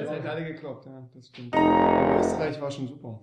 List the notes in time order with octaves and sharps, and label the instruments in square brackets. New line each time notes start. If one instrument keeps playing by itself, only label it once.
[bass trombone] F1 [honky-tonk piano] D#4 A#5